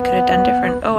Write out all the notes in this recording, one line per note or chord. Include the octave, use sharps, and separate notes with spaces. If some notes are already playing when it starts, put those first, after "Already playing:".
Already playing: B3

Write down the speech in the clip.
could have done different. Oh,